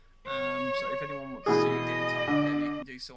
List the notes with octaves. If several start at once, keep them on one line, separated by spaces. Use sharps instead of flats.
C#5
B2 E3 G#4 D#5
D3